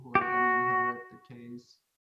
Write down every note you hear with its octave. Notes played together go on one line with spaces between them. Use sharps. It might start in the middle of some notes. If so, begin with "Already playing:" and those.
G4
F#4